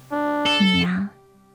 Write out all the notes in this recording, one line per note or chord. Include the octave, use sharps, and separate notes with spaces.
D4
A4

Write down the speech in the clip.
你呀，